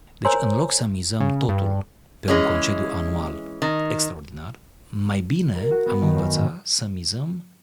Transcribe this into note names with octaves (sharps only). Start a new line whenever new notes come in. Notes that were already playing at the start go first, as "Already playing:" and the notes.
A#4 C5 C#5 G#5 A#5 C6
C#3
G2
E3 G#3 C#4
D#3
A#4
F#4
B3
D#3
F#2
G#2